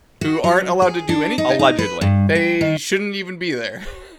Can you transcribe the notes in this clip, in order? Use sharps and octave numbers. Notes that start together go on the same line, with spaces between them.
F#4
F#3
G#4
D4
D#4
D#4
B4
G2
G5
D#3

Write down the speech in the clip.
who aren't allowed to do anything. allegedly they shouldn't even be there.